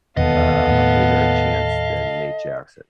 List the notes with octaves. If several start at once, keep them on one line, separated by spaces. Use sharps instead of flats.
E1 D#2 B2 B3 A4 D#5 F5
D#2 A2